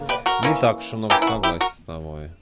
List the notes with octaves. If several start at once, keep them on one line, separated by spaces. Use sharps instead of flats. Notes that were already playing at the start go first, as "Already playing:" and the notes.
Already playing: A#3
G4 B4
F#4 A#4
E3 A#3 C#4
E3 A#3 C#4 E4 G4
E4
F#4
E4 G4
F#4 A#4